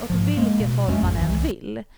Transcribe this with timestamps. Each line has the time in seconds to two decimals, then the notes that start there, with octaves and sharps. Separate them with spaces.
0.10 G#2 F3
0.37 G#3 A#3
0.60 B2
0.88 F2 G#3 A3 C#4
1.02 G#1 F2
1.18 C2 D#3 E3